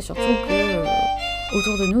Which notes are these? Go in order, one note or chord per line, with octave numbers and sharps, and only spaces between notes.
A#3 C5
D4 D5
G5
F5
D#6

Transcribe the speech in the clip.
surtout que autour de nous